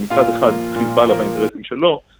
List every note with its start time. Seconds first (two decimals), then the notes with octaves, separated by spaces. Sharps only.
0.10 A#2 F4 F5
0.43 F3 A#3
0.76 A#2
1.08 F3 A#3